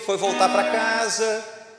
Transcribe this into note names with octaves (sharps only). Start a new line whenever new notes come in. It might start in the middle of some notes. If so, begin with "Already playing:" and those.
B3 D#4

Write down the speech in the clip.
foi voltar para casa.